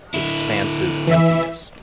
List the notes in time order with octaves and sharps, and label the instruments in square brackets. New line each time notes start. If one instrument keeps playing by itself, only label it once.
[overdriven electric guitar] D3 E4
[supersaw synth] E3 E5